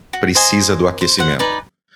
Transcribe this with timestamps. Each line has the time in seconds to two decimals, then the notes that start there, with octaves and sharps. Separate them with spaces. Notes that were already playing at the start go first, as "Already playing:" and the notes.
0.13 F#4
0.35 C5 D#5 G#5
1.01 C5
1.19 C5 F#5
1.39 D#4 B4 D5 G#5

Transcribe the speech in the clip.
precisa do aquecimento.